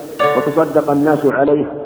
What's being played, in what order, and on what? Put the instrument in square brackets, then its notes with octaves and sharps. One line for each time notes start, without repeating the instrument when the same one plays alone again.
[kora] D3 C#5 F#5 [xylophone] D5 D6 F7